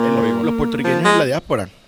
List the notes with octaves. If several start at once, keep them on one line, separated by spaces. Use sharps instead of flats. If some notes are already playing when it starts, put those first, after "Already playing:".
Already playing: A#2 A#3
F3
G#3